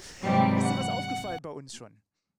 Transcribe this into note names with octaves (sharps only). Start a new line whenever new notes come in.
G#2 C3 E3 F#3 G3
F#5